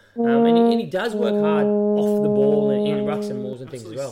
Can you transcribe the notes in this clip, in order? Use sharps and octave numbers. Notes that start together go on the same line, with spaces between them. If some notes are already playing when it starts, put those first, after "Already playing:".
A#3
G#3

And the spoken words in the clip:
Um, and, he, and he does work hard off the ball and in rucks and mauls and things as well.